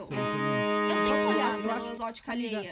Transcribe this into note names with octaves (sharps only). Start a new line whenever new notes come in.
G#3 D#4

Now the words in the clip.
Não sei também. Eu, Eu tento posso- eu olhar a- eu pelas óticas alheia.